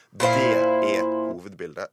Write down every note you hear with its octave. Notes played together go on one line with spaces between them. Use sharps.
A#2 E4 C5 F5